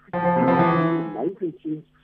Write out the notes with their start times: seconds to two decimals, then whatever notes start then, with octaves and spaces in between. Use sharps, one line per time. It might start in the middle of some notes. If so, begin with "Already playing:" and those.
0.13 F3
0.25 F3
0.36 C3
0.48 F3
0.59 E3